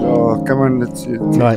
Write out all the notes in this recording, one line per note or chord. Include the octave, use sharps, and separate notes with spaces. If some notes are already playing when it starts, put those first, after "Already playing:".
Already playing: F2 D#3 G#3 C#4 F4
D#3 G#3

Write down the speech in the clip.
Genre, comment là, tu. tu sais, Ouais.